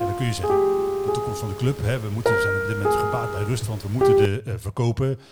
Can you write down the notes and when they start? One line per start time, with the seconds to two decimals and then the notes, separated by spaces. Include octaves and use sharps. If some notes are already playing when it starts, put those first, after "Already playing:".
Already playing: F4
0.43 G#4
0.50 G4
1.08 G#4
2.26 A#4
2.85 G#4
4.01 G4